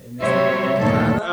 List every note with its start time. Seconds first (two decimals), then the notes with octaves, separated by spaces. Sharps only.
0.20 C3 F#3 G3 C5 C#5 E5
0.78 D2 G2 A#2 D#3 A4